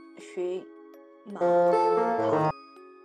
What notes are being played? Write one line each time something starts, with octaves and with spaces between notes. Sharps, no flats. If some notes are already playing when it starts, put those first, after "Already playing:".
F3
A4
A#3
A2
D#3